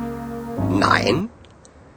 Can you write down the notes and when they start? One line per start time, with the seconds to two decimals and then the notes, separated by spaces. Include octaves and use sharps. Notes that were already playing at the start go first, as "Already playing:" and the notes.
Already playing: C#2 A#3
0.57 G#1 G#2 F#3 C#4 D#4
0.86 A#3